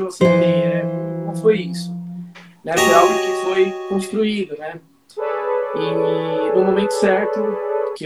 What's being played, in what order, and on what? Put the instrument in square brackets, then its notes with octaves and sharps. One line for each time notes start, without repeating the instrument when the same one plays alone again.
[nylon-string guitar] E3 C5 [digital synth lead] F3
[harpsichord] F#4 G4 C#5 D#5 G#5 A#5
[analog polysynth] G#4 A4 B4 C#5 D5